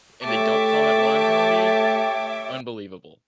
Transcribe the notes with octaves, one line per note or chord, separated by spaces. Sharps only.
A3 G4 C#5 E5 A5 D6